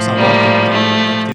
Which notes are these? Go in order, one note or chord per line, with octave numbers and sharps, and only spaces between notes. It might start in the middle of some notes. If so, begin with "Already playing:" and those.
Already playing: A2 F3
G3 A#3
A3